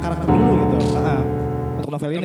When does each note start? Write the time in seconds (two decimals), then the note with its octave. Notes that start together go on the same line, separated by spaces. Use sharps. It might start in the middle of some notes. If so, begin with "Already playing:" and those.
Already playing: D#2 C#3 E3
0.28 E1 D2 D3 F#3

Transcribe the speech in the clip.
karakter, dulu gitu. Ah-ah. Untuk novel ini.